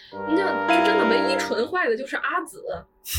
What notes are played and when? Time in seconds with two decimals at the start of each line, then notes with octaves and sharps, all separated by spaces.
0.14 G2 A#4
0.68 E4 F5 D#7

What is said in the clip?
你像，就真的唯一纯坏的就是阿紫，